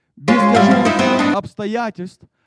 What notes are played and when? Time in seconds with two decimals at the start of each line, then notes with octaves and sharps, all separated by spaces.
0.28 G#3 C#4 F4
0.55 G3 E4 F5
0.71 F3
0.85 D#4 E4
0.99 B3 C4
1.19 D4 D#4